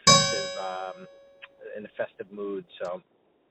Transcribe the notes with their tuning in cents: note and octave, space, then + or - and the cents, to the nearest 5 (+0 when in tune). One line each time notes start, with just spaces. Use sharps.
C#5 +0 G5 -35